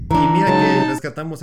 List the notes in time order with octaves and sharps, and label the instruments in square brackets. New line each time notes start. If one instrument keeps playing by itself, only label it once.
[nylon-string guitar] E3 D4 [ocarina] A#5
[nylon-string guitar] C#3 F#3 G#3 [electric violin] D#4 A5